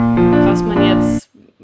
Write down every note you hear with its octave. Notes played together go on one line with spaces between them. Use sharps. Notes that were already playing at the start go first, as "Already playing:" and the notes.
Already playing: A#2
F3
D4
F3
A#2 D4